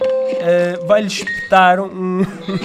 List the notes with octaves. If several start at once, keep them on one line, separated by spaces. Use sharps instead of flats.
C5
A#6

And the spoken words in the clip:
uh, vai-lhe espetar um-